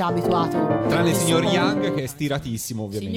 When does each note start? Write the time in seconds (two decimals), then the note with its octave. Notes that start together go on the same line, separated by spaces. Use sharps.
0.09 A#2 A4
0.24 F3 A3 G4
0.39 D3 F4
0.54 F3 A3 D#4
0.70 A2 D5
0.84 F3 A3 C5
0.97 A#2 A#4
1.12 G3 C5
1.30 C3 C5
1.46 G3 D5
1.61 D3 D5
1.76 G3 C5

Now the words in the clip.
ha abituato. Tranne il lo signor sport. Young che è stiratissimo, ovviamente.